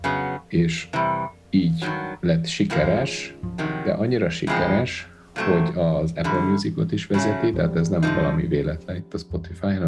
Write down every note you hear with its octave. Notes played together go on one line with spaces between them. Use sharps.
C#3 F#3 B3
C3 E3 G3
G2 D#3 F#3
E2 C3 F3 A#3
C3 D#3 F#3
E2 C#3 F3 G#3 C4
A#2 F#3 A3 C4
F#2 D3 G3
C#3 F#3 A3 C#4
D3 F3 A#3 D#4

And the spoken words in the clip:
és így lett sikeres, de annyira sikeres, hogy az Apple Musicot is vezeti, tehát ez nem valami véletlen itt a Spotify, hanem